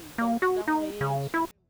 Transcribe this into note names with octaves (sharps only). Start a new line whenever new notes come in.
A#3
F#4
D#4
C#3
E4